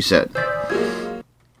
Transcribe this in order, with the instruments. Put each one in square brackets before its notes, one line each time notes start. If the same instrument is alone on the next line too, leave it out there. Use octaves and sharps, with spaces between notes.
[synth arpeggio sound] C5 D5 [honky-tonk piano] G#5 D#6 [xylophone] E6 G6 B6
[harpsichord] F#3 A#3 A#4 [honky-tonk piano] G#3 F4 [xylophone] G#6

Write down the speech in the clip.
said.